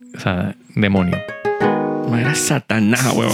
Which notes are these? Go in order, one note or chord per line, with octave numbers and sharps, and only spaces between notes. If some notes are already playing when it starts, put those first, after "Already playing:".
Already playing: B3
F5
D#5
C#5
G#4
D#3 G#3 B3 F#4
F#4